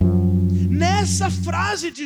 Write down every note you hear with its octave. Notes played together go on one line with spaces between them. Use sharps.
F#2 F3